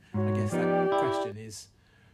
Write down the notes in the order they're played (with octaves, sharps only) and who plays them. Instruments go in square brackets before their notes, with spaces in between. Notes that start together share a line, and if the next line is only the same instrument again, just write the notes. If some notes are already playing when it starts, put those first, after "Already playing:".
[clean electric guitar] G#2 [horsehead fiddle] F#4 C#5
[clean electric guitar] F3 B3 D#4 [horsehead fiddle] G4 D5
[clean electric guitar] E4